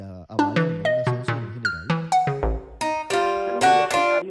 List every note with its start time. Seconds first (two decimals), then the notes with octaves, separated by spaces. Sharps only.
0.39 D4
0.56 E3
0.85 D#5
1.07 B2
1.28 A#2
1.65 F6
1.90 E3
2.12 F#5
2.27 C#3
2.43 A1
2.81 D#4
3.10 G3 F4
3.61 D3 D4 F#4
3.91 D4 F4